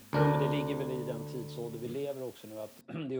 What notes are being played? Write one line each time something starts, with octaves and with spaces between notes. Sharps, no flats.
D2 D4 A#4